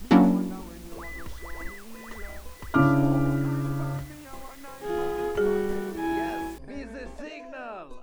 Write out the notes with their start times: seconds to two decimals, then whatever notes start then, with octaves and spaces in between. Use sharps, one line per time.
0.11 F#3 A#3 C#4 D4 E4 F#4
2.74 C#3 D4 E4 D6 F6
4.83 F4 G#4
5.37 G3 F#4 G#4
5.95 E4 G#5